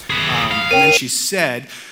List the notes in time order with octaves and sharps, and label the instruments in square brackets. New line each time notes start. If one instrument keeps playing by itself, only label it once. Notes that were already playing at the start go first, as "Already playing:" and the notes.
[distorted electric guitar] G#4 B4
F5
[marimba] A#4 C#5 G5 [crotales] D#7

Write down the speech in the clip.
um, and then she said.